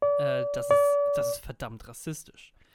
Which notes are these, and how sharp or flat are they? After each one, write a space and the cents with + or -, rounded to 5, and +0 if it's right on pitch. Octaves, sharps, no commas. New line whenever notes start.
D5 -35
D5 -40